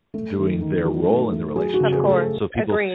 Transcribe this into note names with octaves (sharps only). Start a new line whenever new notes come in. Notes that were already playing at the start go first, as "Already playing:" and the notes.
A3
D#3
D#3
F#3
A3
A3
F#3 G#4
F#4
C#3
G#4
A3
A4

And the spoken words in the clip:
doing their role in the relationship. Of course. So people Agreed.